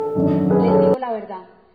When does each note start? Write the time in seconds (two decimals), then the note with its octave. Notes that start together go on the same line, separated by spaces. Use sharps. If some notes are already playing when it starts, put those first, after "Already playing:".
Already playing: A4
0.15 G#1 F#2 D3
0.50 G#4 B4
0.62 B4
0.68 A4 C#5